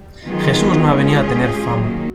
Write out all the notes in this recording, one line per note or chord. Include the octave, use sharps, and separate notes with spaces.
D#3 F#3 B3 F4 G#4
G#3 C#4 F4 G#4
D#3 F#3 A#3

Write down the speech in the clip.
Jesús no ha venido a tener fama,